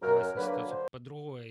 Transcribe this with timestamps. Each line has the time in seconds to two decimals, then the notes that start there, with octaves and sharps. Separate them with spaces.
0.02 F#2 A#4
0.36 D3 F#3 A#3 B4
0.70 C5